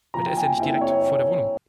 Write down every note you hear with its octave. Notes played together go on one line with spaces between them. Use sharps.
F3 A#5
G5
G#5
C4 E4 G5
C#5